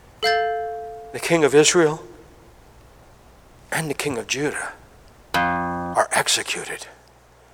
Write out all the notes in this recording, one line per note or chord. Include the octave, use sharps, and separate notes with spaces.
A4 F5 G6 A6
F2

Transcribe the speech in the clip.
The king of Israel and the king of Judah are executed